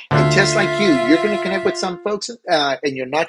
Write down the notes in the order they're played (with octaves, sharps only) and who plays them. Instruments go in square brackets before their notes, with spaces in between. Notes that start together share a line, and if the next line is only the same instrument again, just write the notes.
[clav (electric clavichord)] D2 D3 [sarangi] F4 [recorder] E5